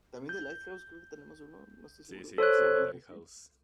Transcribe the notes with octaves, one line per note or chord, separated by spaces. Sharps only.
G6
A4 C5 C#5 F#6